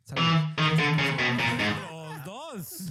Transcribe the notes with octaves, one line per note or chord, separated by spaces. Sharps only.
E3
D#3
D3
C#3
B2
A#2
G#2